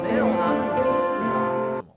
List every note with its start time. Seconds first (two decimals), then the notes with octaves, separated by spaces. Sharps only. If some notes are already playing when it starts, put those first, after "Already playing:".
Already playing: A2 F3 C4 F4
0.09 A3
0.17 C4
0.32 F4
0.47 D4
0.76 C4 F4
1.21 C3 A3